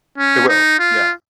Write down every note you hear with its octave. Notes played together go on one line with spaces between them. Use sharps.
C#4
D#4
F4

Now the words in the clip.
it will. Yeah.